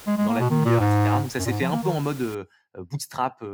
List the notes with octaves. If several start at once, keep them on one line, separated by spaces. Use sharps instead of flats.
G#3
G#3
A#3
B2
D#3
A#2
G#2
F#2
A#2
G#2
F3
A#3
D#3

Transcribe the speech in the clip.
dans la demi-heure, etc. Donc ça s'est fait un peu en mode bootstrap,